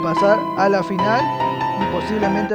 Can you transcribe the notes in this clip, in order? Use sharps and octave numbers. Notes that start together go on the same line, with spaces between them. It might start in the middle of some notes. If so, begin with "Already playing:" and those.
Already playing: E3 C6
E3 B5
E3
C3 B5
A5
C3 A#5
A5
E2 A#5
E3 G5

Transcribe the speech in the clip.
pasar a la final y posiblemente